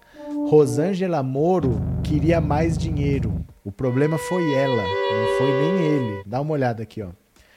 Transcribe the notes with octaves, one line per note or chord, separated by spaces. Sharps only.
D4
D3
G#1 D#2 C3 F3
B4
G4 C#5